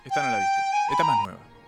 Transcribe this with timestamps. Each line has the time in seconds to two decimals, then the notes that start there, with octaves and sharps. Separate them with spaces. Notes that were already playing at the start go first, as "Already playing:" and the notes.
0.10 G5
0.72 G#5
0.88 B5
1.02 A#5